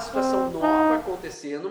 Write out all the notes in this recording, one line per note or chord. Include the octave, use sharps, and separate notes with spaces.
C4
D#4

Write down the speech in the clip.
situação nova acontecendo,